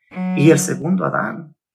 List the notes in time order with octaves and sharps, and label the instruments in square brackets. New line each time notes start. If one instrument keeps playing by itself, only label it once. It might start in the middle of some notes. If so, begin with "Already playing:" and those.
[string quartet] F#3